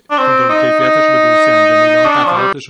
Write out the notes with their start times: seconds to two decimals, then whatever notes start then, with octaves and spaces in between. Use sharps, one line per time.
0.11 D4
0.18 C4
0.49 D#4
0.81 D#4
2.05 D4
2.26 F3
2.36 G3